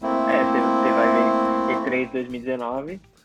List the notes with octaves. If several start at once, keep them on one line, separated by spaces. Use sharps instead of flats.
A3 A#3 C4 E4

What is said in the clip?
É, você vai ver E3 2019,